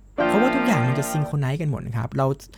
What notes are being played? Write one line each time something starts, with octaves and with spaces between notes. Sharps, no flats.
F3 A#3 D4 F4 D5 E5 G5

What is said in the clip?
เพราะว่าทุกอย่างมันจะ synchronize กันหมดครับ เรา